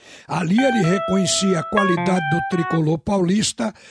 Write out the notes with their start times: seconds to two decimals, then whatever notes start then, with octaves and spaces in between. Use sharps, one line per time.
0.58 G5
0.84 E5
1.77 C#5
1.97 F3
2.16 G5
2.52 F#4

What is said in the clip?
Ali ele reconhecia a qualidade do tricolor paulista,